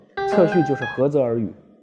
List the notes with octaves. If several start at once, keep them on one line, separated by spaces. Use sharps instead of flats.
G4
G#3
G5
G#5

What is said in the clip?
测序就是合则而语，